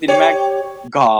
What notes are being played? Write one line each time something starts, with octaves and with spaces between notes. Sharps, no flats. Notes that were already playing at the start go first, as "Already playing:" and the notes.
G4 C#5